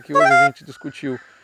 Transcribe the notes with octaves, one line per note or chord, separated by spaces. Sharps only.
C#5
E5
G5
F5